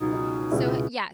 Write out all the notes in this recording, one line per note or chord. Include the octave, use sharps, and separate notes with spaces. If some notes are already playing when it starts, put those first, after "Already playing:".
Already playing: C#2 B2 F#3 D#4
D#4
C#2 B2 G#3 E4